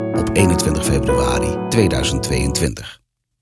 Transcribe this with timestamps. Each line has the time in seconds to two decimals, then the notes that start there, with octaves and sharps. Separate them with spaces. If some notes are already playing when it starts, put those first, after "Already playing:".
Already playing: A2 F#3 C#5
0.14 A2
0.38 F#3
0.61 F#3
0.85 A2
1.08 A2 B4
1.33 F#3
1.57 F#3
1.81 A2
2.04 A2
2.28 F#3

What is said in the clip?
op 21 februari 2022.